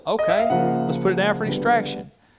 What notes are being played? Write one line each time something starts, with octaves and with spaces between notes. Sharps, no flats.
D#5
E5
F5
C#3 F3 A#3 F#5
D3 G3 B3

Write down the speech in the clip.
Okay, let's put it down for an extraction